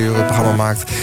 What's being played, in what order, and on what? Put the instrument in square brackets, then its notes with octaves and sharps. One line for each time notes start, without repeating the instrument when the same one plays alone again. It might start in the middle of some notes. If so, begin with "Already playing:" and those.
Already playing: [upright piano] B2
[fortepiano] B3 E4
[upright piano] B2 [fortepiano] E3